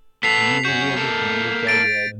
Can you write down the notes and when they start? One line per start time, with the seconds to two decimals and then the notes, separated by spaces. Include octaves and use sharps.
0.23 B3 A4 B6 C7 F7
0.65 C#4 F#4 G6
0.96 A#3 A4
1.67 A6 D7